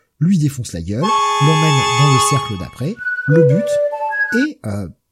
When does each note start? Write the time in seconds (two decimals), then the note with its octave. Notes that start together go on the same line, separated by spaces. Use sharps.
1.04 G#4 A5 C#6
2.98 F#6
3.30 B4
3.50 D5
3.92 A5
4.12 G#6
4.25 F#6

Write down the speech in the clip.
lui défonce la gueule, l'emmène dans le cercle d'après, le bute, et euh,